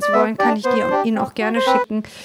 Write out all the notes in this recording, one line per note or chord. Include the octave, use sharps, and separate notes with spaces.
D5
B3 E5
D4 G4 D5
B3 C5
D4 G4
C4
F#4
C5
C4 B4